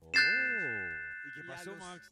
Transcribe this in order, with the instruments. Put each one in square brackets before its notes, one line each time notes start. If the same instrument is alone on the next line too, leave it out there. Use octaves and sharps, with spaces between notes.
[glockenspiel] F#6 G6 A6 C7 E7